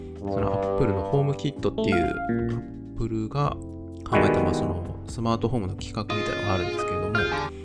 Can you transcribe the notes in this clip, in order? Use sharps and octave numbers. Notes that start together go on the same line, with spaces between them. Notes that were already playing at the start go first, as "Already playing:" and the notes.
G2
A3
F5
A#2
B2 D#3 G3 G#3 E4 F#4
F4 G#4 D#5
C#4
G#4
D#5
F4 F6 G6
D3 G#5 A5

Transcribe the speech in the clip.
その Apple のホームキットっていう Apple が 考えた、まあ、そのスマートフォームの企画みたいのがあるんですけれども、